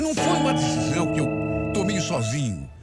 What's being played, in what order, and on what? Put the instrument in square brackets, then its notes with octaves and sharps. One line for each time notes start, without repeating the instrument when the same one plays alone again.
[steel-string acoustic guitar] D#2 [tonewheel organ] D5 F#5 G#5
[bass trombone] A2 [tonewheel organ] E5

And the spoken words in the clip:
não foi uma decisão que eu tomei sozinho.